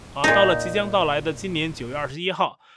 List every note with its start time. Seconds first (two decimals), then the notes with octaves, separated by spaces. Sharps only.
0.24 A#2 D#4